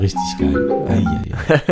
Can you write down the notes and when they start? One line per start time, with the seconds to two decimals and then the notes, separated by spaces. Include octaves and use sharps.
0.13 F#3 C4 G#5 A#5
0.39 G#3 B3 C#4 F#4
0.54 F4 B4 E6 F#6
0.68 G4 G#4 A#4 C5 G5
0.88 G2 F3 A3 B3 C4
1.06 G5 F6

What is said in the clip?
richtig geil. Ei, ei, ei.